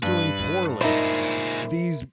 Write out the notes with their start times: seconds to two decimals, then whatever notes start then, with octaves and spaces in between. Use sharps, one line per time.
0.03 G2 B4
0.81 A#2 G#3 D#4 A#4 C5 E5 B5